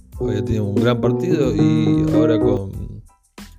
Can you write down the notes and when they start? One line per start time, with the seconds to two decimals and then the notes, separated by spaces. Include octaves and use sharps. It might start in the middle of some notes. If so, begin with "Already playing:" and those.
0.20 B2
0.48 B2
0.76 A#3
1.04 B2
1.30 D#3
1.59 D#3
1.86 D#3
2.14 D#4
2.41 B2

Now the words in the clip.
había tenido un gran partido y ahora con